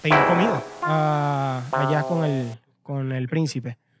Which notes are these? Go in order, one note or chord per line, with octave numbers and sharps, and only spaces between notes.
E2 G#2 C3 F#3 E4 G5
F4
C3